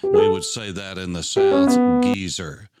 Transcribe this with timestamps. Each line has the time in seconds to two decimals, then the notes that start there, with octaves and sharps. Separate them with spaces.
0.03 G4
0.14 G#4
0.18 A4
1.37 G4
1.52 C#4
1.67 B3